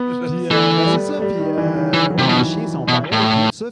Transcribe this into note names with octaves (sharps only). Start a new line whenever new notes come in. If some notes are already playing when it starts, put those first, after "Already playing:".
Already playing: B3
E3 A3
G3
A3
G3
D#3
E3
D#3
E3
F#3
C3 E3
B2 D#3
E3
B2
A2